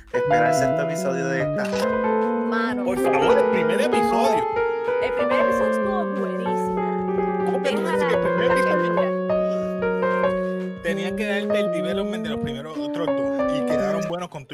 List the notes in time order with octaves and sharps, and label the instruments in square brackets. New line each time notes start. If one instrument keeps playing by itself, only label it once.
[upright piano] B4
[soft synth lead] D3
[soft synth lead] D#3 [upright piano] F5
[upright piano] E5
[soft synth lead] C3 [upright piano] E5
[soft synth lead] D#3
E3
F#3
F3
E3
[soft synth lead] D3 [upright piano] D#5
[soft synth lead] G#3
G3
[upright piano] B4
[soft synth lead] A3 [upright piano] C5
[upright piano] B4
[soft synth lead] A3 [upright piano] A4
[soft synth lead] A#3
A#3
B3
[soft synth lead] C4 [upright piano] G4
[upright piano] G#4
A4
A#4
[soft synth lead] A3 [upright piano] B4
[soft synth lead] A3
[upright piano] A#4
[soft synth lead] G#3
B3
[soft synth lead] A#3 [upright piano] G#4
[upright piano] A4
A#4
B4
[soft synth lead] B3 [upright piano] D5
[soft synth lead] B3 [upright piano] C5
[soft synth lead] A#3 [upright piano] C#5
[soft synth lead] A3 [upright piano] C5
[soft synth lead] G#3
G3
G3
F#3
[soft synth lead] F#3 [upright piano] A4
[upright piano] G#4
G4
G#4
G4
G4
[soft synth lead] G#3 [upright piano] A#4
[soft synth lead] G3
F#3
[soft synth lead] G3 [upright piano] B4
[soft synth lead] F3
[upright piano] C#5
C5
[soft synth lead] F3 [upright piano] B4
[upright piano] C5
[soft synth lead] F#3
F#3
F3
[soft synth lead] F#3 [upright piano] C#5
[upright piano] D#5
A#4
C5
C#5
[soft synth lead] G3
G#3
[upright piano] D#5
[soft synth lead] F3
F#3
G3
G#3
A3
A3
A#3
D4
[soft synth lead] C#4 [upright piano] C#5
[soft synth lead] C4 [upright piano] D5
[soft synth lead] B3
[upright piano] D#5
[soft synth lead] G3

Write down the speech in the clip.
Espera el sexto episodio de esta. Mano, Por favor, el primer episodio. el primer episodio estuvo buenísimo. ¿Cómo que tú Deja dices que el primer episodio. Tenían que darte el development de los primeros otros dos y quedaron buenos con tú